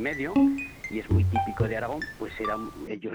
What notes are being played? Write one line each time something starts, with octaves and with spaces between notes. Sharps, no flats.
B6
C#4
D#7
C7
F#2
G5
A#2
A6
D6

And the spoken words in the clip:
medio y es muy típico de Aragón, pues eran, ellos